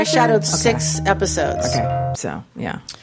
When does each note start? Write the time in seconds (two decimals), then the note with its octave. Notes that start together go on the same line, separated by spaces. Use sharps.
0.05 D#3 D#5
0.27 D#3
0.50 D#2
0.73 D#3
0.94 D#2
1.17 D#2
1.39 F2 F5
1.56 D#5
1.61 C3
1.73 F5
1.84 C3
1.90 F5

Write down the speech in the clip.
I shadowed Okay. six episodes. Okay. So yeah.